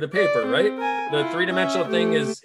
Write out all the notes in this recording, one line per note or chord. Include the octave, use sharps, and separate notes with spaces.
D5
C4
A#4 G#5
E4 F4
C#4 E5
A3 G4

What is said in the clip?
the paper, right? The three dimensional thing is